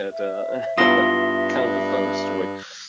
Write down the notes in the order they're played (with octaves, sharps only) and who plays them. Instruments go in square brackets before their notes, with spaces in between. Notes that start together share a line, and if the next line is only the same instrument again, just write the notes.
[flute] E5
[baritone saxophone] G2 [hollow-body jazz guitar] B3 E4 F4 [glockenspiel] D#6 A#6 G7